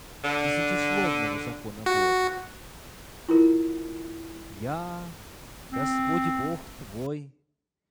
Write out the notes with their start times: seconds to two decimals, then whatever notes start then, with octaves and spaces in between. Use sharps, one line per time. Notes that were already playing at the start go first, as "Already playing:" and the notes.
0.23 D3
1.86 F#4
3.29 E4 F4 A#4
5.72 C4